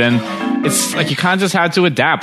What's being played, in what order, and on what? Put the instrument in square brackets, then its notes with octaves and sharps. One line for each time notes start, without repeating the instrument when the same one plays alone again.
[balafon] A3 E4 C#5 A#5
G3 D5 C#6
A3 B3 C#4 E4 A4
F3 G3 G#3 G4 B4 C#5
B5
D#3 F3 G3 A3 D4 E4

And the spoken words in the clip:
And it's like you kind of just have to adapt.